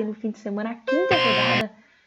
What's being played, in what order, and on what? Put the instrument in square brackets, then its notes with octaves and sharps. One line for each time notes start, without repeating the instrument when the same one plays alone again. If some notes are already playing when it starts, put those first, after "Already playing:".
[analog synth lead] C5
[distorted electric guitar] B2 C6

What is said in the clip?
e no fim de semana a quinta rodada.